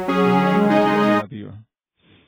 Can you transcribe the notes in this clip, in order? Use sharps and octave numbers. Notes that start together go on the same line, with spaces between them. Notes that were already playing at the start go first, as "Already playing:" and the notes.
Already playing: F#3
C#4 G#4
F#3
C#4 G#4
G#3
D#4 G#4 D#5
G#3
D#4 G#4 D#5